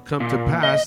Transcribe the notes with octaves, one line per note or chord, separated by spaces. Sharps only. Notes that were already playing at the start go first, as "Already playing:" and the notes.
A#2
D#5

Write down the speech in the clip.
come to pass